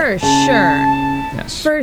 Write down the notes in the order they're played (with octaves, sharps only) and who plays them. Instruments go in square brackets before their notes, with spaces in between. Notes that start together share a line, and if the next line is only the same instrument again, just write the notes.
[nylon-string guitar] C#3 [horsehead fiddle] A5